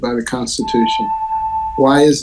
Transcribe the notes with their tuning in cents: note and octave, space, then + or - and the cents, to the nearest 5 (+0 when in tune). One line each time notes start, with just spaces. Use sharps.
A5 +0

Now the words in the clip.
by the Constitution. Why is